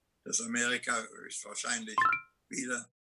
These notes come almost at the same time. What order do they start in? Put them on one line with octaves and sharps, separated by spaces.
C6 A6 E6 F6 D7